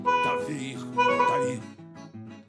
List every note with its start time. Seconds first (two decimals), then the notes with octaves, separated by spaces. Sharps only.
0.07 B4
0.98 B4
1.08 C#5
1.19 B4